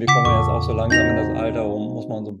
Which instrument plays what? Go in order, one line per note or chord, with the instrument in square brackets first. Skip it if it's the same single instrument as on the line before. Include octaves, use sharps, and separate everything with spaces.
[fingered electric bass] C#3 [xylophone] F#5 D6 B6
[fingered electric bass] E2 A2 C#3 [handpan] F4 A4 [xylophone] C#6
[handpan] C4 D#4 F#4 [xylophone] G6 A#6 F7